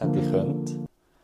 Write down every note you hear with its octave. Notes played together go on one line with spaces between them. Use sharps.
D3 F3 A#3